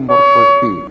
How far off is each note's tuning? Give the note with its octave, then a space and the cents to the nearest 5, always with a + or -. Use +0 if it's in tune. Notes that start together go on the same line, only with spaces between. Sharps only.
C#5 +30